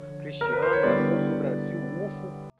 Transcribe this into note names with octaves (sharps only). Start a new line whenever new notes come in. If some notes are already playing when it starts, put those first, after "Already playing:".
Already playing: D3 F3 C#5
A#4
B4
C5
C#5
D3 G3 B3 E4 D5